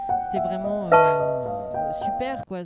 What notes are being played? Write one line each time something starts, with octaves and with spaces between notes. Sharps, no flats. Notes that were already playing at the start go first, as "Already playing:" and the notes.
Already playing: G5
F#5
E5
D#5
B4 D#5 E5 A5 C#6
D#5
F5
G5
G5